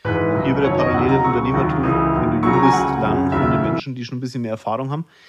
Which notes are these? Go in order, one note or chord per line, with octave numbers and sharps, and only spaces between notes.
G#2 E3 B4
C#2 B2 F#3
F#2 D#3 F#3 C#5
D#5
D#2 C#3 F#3 F#5
A#5
C#2 C#3 F#3 C#6
D#2 D#3 F#3
C#2 C#3 E3 D#6
D#2 D#3 F#3
C#2 C#3 F#3 C#6
A#5
G#5
C#2 C#3 F#3 F#5
F#2 C#3 F#3
D#2 C#3 F#3 E5
E3